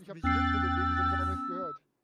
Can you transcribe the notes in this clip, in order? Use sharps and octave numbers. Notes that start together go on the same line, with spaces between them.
E2 B3 C#4 G5 E6 F#6 A6 C7